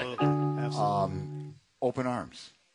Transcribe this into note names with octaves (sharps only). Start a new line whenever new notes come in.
D3 D4 F#4 G#5 D#6